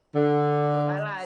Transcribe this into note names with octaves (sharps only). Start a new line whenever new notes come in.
D3